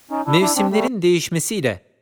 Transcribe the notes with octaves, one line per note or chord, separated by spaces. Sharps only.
C#4 D#4
D4 E4
D4 E4
C4 D4
G3 A3